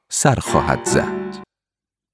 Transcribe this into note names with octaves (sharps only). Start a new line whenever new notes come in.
C2 A#2 C6
D2 G3 E4 F#4 A5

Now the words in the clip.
سر خواهد زد.